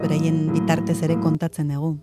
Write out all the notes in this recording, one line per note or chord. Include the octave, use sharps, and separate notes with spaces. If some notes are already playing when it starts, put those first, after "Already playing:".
Already playing: A2 F#3 A#3 D#5
A2 F#3 A#3
A2 F#3 A#3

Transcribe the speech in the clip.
Beraien bitartez ere kontatzen dugu.